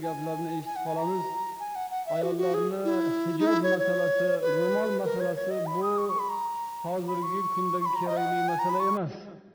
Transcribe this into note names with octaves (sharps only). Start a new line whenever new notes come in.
G#5
G#5
F#5
G#5
A#5
G#5
F#5
F#5
E5
F#4
F#4
G#4
E4
D#4
E4
C#5
C#5
B4
A#4
C#5
C#5
D#5
B5
D#6
C#6
C#6
B5
A#5
B5
C#6
C#6
B5
A#5
D#5
F#5
G#5
A#5
B5
C#6